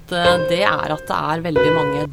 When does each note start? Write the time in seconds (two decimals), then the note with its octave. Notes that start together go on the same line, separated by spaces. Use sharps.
0.25 C5
1.56 B4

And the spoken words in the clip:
at eh, det er at det er veldig mange